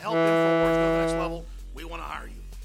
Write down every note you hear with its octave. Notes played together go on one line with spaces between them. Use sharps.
E3